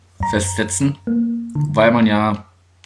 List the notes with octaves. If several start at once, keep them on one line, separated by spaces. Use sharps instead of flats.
F#2 A#5
A#3
D3